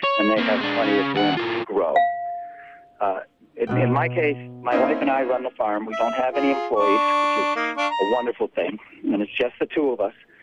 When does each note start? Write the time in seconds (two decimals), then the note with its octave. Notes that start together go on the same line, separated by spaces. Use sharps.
0.04 C#5
0.38 A#3 C4
0.60 G#3 D4
0.80 C#3 C#4
1.15 D#2 F#5
1.37 A2 F4
1.96 F5
3.67 B2 B3 G5
4.71 A#3 C4 C#4 D#4 E4
5.92 E5
6.32 F4 G#4
6.76 D4 C#6
7.56 A#3 D#4
7.77 D4 F5 C#6
7.91 A#5